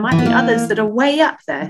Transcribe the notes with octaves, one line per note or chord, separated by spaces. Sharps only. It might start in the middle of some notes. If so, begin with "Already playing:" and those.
E3
B3
A#3